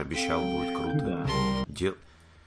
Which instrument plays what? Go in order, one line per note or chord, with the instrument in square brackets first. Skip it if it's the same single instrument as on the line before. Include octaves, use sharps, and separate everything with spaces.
[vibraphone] C4 A4 F5 [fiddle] G5 [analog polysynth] B6
[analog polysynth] F#3
G5 G6
[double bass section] C2 G3 [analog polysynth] C#3 A5 [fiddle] A#4 C6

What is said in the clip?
обещал, будет круто. Да. Дел...